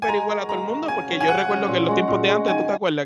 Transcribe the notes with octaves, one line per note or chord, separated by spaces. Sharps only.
G#5
G#3 A#5
F#4 A#4
G#3 A#5
F#4 A#4
C#3 G#5
F#3 C#4
G#5
C#3 F#5
F#3 C#4
A#2
G#3 F#4
A#2
G#3 F#4
D#3 G#5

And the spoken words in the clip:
ver igual a todo el mundo, porque yo recuerdo que en los tiempos de antes, tú te acuerdas